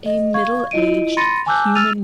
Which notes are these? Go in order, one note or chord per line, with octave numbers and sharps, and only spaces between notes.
D#5
F5 C#6 G#6
E4 F4 D#5 D7 D#7
B5 C6 A6 A#6 C#7 D#7
G#5 A5 D6 E6 F#6 G6
E6 F6 A6 D#7 F7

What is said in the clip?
a middle aged human